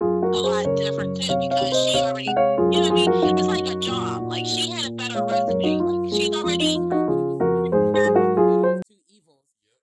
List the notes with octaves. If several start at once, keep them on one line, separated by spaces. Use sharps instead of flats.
F#2 F4 G#4
F#4 A#4
F#2
G#4 C5
C#3 A#4 C#5
F#2
C3 C#5 F5
C#5 F5
C3
C5 D#5
D#5
C3 C#5 F5
G#3 F#5
C#5 F5
F#2 F4 G#4
F4 G#4
F3 F4 G#4
F#4 A#4
F#2 D#4 F#4
F#2
A#2
A#2
A#2
A#2
G#3 C#5 F5
C#5 F5
F#2 A#4 C#5
D#4 F#4
F#2 F4
G#3 F4 G#4
F2 F4
D#4
F3 F4
D#4 F#4
C#3 F4 G#4
F2 F#4 A#4
G#2 G#4 C5
G#4 C5
F#3 G#4
F#4 A#4
F#3 F4 G#4
C5